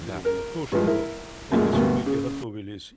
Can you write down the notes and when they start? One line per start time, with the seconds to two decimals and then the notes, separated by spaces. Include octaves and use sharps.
0.25 A#4
0.72 G2 E3 F3 G#3
0.87 E4 A#4
1.52 F#2 A#2 F3 G#3 A3
1.73 D2 G2 B2 A#3
2.06 C#3